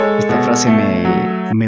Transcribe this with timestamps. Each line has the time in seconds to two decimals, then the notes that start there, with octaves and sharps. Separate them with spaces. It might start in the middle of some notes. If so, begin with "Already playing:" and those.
Already playing: G#3 A4 C#5
0.29 B2
0.67 A3
1.05 F#3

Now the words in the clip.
Esta frase me,